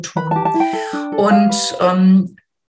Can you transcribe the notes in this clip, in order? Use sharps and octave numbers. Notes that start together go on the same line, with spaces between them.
B4 B5
G4 A5
A5
E4
G5
A4
D4
A4
G4 F5
B4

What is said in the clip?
tun. Und ähm,